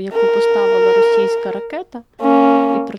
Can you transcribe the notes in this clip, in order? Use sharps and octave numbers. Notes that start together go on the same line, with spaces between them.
A#4
A#3 C#4